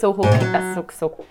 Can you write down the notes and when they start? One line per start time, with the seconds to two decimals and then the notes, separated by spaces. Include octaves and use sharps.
0.23 G#2
0.32 C3
0.40 F#3